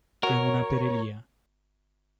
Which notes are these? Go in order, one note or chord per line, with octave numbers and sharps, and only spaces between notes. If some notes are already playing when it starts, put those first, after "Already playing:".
F#3 F#4 A#4 C#5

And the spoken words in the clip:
e una per Elia.